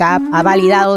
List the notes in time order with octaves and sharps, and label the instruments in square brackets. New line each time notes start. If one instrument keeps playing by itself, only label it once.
[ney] C#4
D4
D#4
E4
F#4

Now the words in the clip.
ha, validado